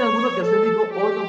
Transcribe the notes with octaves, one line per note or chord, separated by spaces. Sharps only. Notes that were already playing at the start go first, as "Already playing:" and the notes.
Already playing: C#5
A4
G4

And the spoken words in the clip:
en alguna ocasión dijo, hoy no